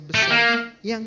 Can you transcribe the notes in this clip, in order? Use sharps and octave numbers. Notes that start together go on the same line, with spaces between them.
A3
G4
A#3